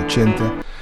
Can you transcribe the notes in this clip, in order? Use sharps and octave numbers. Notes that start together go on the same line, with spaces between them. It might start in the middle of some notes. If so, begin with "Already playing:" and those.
Already playing: A2 D3 E3 B3 D4
F#3
E3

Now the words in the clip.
80,